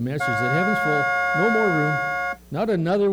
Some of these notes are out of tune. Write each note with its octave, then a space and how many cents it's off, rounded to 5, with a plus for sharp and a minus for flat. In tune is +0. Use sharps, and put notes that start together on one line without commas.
C#5 -15 F5 +40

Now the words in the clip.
message that heaven's full, no more room, not another